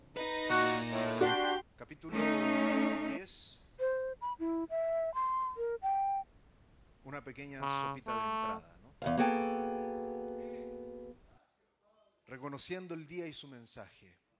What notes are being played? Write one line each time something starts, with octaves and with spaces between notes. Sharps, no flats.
D#4 B4 A#6
A#2 F#4
A2
D4 F#4 G4 C6 G6
A3 C#4 D#4
C5
B5
E4
E5
C6
A#4
G5
C#3
A3
E2 G#2 F5
A#3 B3 F#4 G#4 A4 G5